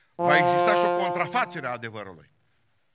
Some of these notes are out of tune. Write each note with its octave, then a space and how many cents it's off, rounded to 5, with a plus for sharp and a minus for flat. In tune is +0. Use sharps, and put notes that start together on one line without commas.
F3 +10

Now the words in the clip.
va exista și o contrafacere a adevărului.